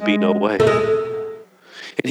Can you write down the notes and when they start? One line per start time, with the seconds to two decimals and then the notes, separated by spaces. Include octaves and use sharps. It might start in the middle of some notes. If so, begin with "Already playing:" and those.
Already playing: G#3
0.60 A3
0.67 G#3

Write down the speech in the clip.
be no way. And